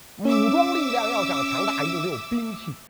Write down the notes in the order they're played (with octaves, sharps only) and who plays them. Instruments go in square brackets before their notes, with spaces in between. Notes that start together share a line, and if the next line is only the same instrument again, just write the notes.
[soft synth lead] C#4 [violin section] E5 D6 E6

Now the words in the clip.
武装力量要想强大，一定得有兵器。